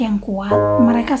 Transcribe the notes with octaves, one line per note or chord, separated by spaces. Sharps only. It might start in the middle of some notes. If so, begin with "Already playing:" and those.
G#2